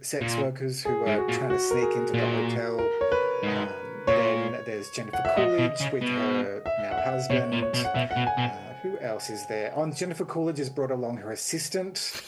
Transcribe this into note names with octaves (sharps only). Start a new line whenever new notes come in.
A#2
G#4
G#2
F#4
A#2
F#4
A#4
G#4
A#2
A#4
C#5
B4
G#2
A#2 C#5
F#5
E5
A#2 D#5
B2
C#3
B2
E5
F#5
E5
B2 C#5
A#2
C#5
B2
F#5
B2 E5
F#5
B2
G#5
B2